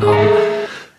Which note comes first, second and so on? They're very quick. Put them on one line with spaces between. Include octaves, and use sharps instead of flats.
G#4 G#5 A#5 E5 A4